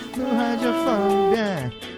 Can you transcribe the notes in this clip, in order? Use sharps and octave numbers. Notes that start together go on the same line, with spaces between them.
C#4
E4
G4